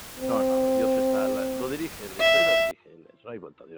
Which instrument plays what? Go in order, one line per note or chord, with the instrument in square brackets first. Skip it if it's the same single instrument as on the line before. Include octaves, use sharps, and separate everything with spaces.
[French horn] C4
[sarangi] E5